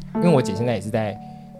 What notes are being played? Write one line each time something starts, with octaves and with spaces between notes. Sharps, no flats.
A3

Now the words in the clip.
因为我姐现在也是在